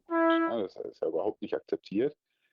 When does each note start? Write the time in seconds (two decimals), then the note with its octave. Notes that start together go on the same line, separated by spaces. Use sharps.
0.10 E4